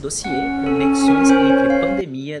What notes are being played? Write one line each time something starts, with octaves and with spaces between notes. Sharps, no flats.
C#4 F#5
A4
A#4
C5
C#5
F5